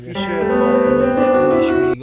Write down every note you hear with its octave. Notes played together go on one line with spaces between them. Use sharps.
G3
A3
B3
B3
C4
B3
C4
C4
D4
F#4
E4
F#4